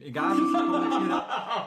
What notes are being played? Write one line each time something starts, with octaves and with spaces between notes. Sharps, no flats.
C4 D4 E4 D6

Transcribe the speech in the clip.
Egal, was er kommentiert hat.